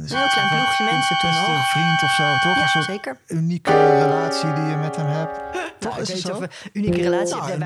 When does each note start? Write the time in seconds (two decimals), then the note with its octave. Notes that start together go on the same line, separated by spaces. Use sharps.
0.13 G5 C#6 F#6 G6
3.67 C#4 G4 G#4 D5 F#5
6.87 F3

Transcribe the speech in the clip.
Een heel klein ploegje mensen toen nog. vriend of zo, toch? Ja, een soort zeker. unieke relatie die je met hem hebt. Nou, ik weet zo? of we unieke relatie Nou, hebben.